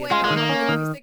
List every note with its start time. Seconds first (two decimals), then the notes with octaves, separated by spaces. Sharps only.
0.11 G#3 F4
0.24 G#3
0.30 D#3
0.37 A#3
0.49 C#4
0.69 D#3